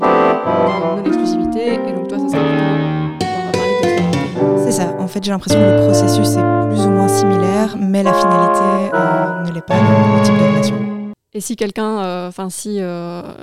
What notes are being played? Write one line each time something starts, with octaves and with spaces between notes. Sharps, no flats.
A3 B3 C4 D4 E4 G4
G2 B2 F3 E4
G3 C6
E3
A#3 D#4 F4
G3 C4 A#4
C#4
D#2 D#3 G#4 A4 D5
F#4
B4
F4
F2
C#3
B2 D3 G3
A2 D4
F4
F4
G4
G#3 F4 C#5
D#3 F#3 E4 A#4 E5 F#6
A2 C3 G#3 C#5 A5